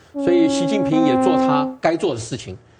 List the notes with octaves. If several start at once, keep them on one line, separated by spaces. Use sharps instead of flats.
C#4
C4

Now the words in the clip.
所以习近平也做他该做的事情。